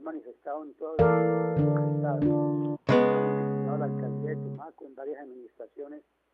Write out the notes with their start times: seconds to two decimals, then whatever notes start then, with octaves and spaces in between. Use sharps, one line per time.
0.99 E3 A4 A#4 D5 F5
1.57 D3 D4
2.22 D4 F4
2.89 C#3 G#3 B3